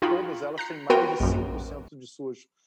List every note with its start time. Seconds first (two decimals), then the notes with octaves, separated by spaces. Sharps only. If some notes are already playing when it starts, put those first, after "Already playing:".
0.02 D#4 F4 F#4 G5 B5
0.58 A#5 F#6 C7
0.90 B3 F4 F#4 A#4 G5 D#7
1.20 A#1 F#2